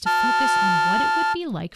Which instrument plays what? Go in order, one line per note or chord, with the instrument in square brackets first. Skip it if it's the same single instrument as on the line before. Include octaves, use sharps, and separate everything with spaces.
[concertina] A5 F6